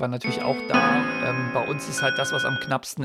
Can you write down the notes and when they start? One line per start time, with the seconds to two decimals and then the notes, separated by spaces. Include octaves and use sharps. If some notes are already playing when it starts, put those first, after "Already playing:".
0.24 A3 B3 C#7
0.74 A1 B3 C5 G#6 D#7
1.98 F#6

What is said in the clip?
war natürlich auch da. Ähm, bei uns ist halt das, was am knappsten